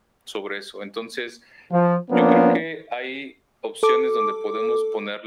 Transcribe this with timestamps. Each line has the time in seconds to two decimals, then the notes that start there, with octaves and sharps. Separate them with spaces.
1.72 F3
2.11 F3 A#3 B3 C#4 D4
3.83 A4 D6